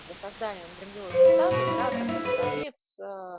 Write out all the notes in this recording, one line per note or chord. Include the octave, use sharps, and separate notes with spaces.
F3
E4
B2
E4
C#4
A#3
E4
B4
D3